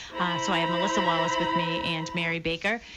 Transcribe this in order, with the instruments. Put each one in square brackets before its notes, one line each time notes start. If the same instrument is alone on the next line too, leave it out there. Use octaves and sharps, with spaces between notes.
[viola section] E4 C5 A#5 B5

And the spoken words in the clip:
Uh, so I have Melissa Wallace with me and Mary Baker,